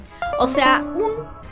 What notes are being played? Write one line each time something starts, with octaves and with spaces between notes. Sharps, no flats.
F5
D5
C4
C#5
D4